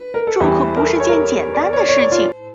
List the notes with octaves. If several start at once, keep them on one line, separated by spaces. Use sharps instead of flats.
A#4
A4
E2 E3 G3 G4
A#4
A4
C#5
A#4
D5
C#5
D5
C#5
D5
F4